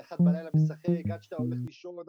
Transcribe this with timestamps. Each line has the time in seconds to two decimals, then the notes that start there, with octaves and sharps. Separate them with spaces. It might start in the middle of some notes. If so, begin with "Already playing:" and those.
0.19 F3
0.54 D#3
0.88 F3
1.05 G#2
1.39 B2